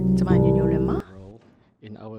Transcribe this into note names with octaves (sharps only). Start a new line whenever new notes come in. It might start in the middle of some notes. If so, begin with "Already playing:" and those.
Already playing: C2 C3 F#3
C2